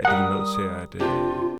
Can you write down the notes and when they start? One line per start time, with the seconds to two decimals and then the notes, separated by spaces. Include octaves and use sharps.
0.05 G3 A#4 F#5 D#6
1.00 C3 D4 F4 G4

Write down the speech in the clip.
at de vil nødt til at, øh,